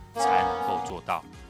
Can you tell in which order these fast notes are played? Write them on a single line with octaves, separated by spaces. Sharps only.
A#3 C#4 B3